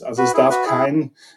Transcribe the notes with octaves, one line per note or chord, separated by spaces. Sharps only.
F#4 B4
E4 G#4
F#4 B4
E4 G#4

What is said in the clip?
Also es darf kein